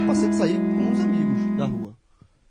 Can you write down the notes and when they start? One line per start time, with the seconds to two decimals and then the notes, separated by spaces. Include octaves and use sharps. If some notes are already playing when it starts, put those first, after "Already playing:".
Already playing: G#3 E4
0.17 E4
0.48 F#3 G#3
0.80 B3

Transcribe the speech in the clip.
e passei de sair com os amigos da rua.